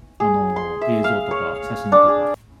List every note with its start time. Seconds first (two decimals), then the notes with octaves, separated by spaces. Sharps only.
0.20 G#4
0.56 C6
0.81 E5
1.04 F5
1.31 C#5
1.92 D4
2.08 G#4